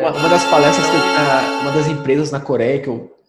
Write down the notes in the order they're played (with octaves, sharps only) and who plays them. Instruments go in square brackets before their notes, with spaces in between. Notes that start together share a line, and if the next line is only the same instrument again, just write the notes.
[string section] C#4 A4 F6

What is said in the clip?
uma, uma, das palestras então... que eu vi então na uma das empresas na Coreia, que eu,